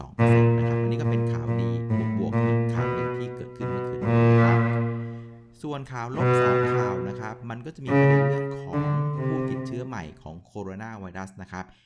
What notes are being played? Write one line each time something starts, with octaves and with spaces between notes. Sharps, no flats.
A#2
A#2
A#2
A#2
A2
A#2
B2
B2
A#2
B2
C#3
D3
C3